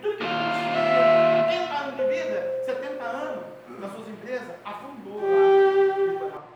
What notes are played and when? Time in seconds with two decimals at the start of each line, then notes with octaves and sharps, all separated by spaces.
0.21 D#2 F4
0.74 E5
1.99 C5
5.21 G4